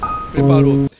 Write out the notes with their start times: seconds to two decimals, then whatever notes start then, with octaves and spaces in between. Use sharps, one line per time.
0.03 D#6
0.37 C#3